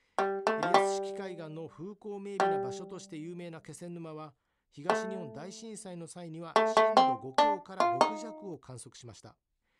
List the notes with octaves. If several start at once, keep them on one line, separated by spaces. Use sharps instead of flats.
G3
A3
F3
G3
G3
A3
A3
A3
C4
D4
F4
D#4